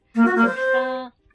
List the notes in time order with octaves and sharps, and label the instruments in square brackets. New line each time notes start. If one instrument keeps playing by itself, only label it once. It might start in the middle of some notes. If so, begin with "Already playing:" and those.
[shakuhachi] A#3
F#4
A#3
C5